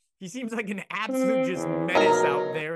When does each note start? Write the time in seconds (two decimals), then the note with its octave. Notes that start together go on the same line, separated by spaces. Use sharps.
1.09 C4
1.54 E2
1.95 B2 F#3 D#4 A#4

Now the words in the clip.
He seems like an absolute just menace out there.